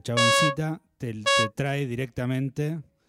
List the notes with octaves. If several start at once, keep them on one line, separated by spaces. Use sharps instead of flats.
C#5
C#5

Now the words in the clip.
chaboncita te, te trae directamente